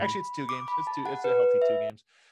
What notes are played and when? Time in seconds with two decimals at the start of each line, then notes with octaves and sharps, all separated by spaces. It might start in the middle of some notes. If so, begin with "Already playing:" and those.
Already playing: B5
0.49 D6
0.68 B5
0.87 A5
1.06 F#5
1.24 B4
1.62 E5